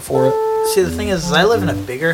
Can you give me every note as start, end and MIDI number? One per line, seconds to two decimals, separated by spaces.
0.14 0.73 69
0.80 1.09 40
1.19 1.43 53
1.50 1.81 43